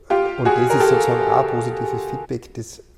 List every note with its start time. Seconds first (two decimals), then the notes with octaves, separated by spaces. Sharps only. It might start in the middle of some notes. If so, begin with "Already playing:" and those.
0.10 F4 G4
0.45 F#4 G#4
0.70 A#4
0.80 G4 A4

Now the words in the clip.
und das ist sozusagen auch ein positives Feedback, das